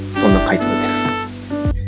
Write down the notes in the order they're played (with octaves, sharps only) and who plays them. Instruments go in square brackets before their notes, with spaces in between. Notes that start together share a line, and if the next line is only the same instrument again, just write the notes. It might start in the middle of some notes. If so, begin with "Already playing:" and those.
[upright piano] D4 [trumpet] G4
[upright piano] E4
D4
[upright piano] B3 [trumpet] A4
[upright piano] D4